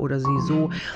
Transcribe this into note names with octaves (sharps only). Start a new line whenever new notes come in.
C#6
C#3 F3 G#3 C6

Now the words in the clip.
oder sie so.